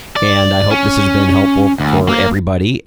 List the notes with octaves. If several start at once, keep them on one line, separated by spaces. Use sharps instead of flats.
D5
C#4
D2
A#3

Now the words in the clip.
And I hope this has been helpful for everybody.